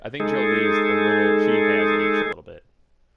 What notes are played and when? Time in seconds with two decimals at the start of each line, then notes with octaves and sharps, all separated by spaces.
0.20 G#3 D#4 G#4 A4